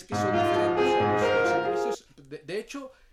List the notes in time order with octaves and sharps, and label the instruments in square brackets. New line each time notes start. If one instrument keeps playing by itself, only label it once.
[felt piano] G#2
[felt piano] G#2 [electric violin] F4
[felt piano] F3
[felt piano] C4 [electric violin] G#4
[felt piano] G#2
[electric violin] A#4 [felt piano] C5
[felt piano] F4
G#4